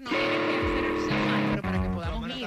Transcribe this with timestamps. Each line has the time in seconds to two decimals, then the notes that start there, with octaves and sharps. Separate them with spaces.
0.11 D#4 F4 A4 C#5
1.10 C#3 G#3 D#4 A#4 C5
1.64 F#2